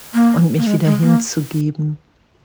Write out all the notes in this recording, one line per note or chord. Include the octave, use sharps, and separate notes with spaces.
A#3
A#3
G#3
G#3
A#3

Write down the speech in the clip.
und mich wieder hinzugeben